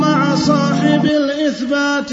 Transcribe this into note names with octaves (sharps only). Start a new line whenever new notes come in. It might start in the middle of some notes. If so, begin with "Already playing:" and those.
Already playing: D#3 F#3 C4 D#4 A5
D#3 F#3 A#3 C#4
F5
A5